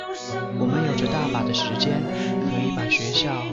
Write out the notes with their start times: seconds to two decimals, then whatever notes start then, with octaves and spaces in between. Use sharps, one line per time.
0.17 B2 G3
0.83 E5
1.50 B2 G3 F5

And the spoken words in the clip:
我们有着大把的时间，可以把学校